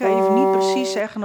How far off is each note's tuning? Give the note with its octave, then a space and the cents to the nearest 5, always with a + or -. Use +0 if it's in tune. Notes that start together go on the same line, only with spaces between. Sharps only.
G3 -35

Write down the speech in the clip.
even niet precies zeggen